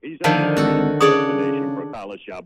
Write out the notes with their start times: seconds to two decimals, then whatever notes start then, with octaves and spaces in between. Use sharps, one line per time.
0.24 D3 D#3 F3 F5 A5
0.57 G#1 F#4 A4
1.01 C#3 D4 G#4 C#5 D5 D#6